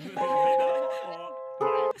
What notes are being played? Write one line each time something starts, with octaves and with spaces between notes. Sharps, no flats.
C5 G#5
E5
G#4 A4 B4 C5